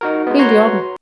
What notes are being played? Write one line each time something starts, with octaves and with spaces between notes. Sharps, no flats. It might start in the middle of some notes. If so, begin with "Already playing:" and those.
D#4 F#4 A#4
G#3 B3
F#4 B4 C#5 A#5 C6 C#6